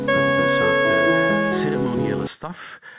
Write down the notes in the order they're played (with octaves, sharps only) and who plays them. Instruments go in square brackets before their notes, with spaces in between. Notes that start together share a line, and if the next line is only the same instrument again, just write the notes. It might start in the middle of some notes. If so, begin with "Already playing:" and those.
Already playing: [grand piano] C#3 G#3 B3
[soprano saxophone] C#5
[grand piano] C#3
B3
A4
E4
E3
G#3
F#4
B3
C#3